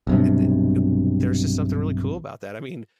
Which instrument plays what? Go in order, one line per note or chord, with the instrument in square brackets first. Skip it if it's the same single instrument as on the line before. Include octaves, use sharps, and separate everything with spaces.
[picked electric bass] B1 G2 C3